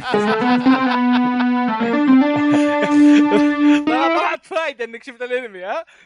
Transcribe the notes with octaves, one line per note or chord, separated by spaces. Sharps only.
G#3
A3
B3
C4
C4
B3
A3
A#3
D4
C4
D4
D#4
E4
F4